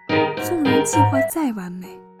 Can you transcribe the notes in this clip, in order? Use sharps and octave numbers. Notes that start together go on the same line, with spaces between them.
D#3 G#3 D#4 A#4
G#2
D#3 G#3 D#4 A#4
G#2 A#5
E5